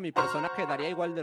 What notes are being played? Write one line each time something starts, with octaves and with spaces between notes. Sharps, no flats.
F#4 C5 A#5 C#6 F6